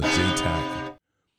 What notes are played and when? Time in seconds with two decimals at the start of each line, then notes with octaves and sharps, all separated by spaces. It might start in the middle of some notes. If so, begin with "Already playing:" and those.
0.02 C3 B3 D#4